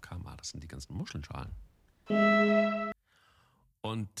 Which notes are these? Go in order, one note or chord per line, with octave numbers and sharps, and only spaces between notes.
G#3 E5